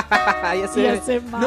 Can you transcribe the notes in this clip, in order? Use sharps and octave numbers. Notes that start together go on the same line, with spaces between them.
D#4 F#4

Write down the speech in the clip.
ia ser, Ia ser massa.